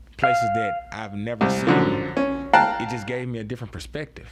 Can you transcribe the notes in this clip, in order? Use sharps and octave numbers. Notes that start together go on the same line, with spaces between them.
F5
C2
F#2 D3 F3
C#4
F5 G5 A5 A#5 F#6